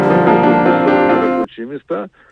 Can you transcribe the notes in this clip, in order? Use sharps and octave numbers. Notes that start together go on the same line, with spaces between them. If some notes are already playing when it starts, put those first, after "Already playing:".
Already playing: D3 F3 G3 A#3
F3
F3 A#3
A#3 D4
C4 F4
D4 G4
C4 F4